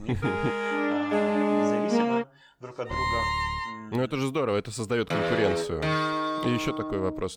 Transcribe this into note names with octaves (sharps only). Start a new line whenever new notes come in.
G#3 G#4 A#4
D4
G#3
A#3
D1 A#5 C6
E2
D#3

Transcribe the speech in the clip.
них, независимы друг от друга. Ну это же здорово, это создает конкуренцию. И еще такой вопрос